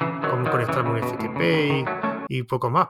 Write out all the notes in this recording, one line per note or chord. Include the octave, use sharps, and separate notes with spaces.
C#3 E3
D#3 F#3
D#3 F#3
C#3 E3
C#3
B2
A2
C#3
D#3
D#3
F#3 A3
A3 C#4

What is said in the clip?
como conectarme un FTP y, poco más.